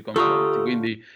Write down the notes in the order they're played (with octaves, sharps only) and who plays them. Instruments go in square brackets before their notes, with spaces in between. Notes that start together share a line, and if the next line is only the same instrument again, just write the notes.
[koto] D3 A3 [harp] F4 [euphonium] G4 [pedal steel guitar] A4 A#5 D#6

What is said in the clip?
confronti. Quindi